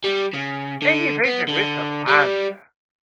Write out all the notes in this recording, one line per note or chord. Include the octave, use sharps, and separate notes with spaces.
G3
C#3
D3
B3
D3
G3